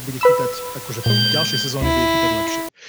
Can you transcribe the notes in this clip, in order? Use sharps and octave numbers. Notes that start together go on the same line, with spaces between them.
B4 B5 E6
A#2 G#3 G6
D2 E4